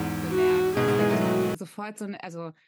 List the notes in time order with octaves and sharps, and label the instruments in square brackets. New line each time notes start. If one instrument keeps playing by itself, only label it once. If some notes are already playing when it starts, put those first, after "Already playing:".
Already playing: [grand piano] E2 G#2
[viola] F#4
[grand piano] G#2 B2 [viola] G#4
[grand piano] G#2 B2
E3 G#3
F#3 A3
[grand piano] D#3 F#3 [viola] F#4